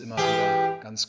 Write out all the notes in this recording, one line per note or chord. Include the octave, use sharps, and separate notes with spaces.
E3 G4 G#4